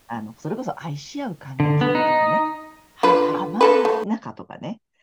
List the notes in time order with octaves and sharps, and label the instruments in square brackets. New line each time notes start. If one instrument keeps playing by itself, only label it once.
[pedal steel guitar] D3
B3
D#4
[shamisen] D3 F4 B4
A#3 A4 B4
A3